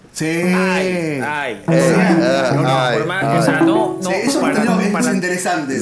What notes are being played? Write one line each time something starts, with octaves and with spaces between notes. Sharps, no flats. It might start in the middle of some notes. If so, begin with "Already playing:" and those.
F#3
E3
E3
F#3
E4
C#3
C#3
E3
C#4
E4
F#4
C#4
F#4
C#4
A3
F#3
A3
B3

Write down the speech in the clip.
Sí. Ay, ay. Siempre, Eh, ¿o no? ay. Más- o sea, no, no. Sí, eso para- tenemos- es para- interesante.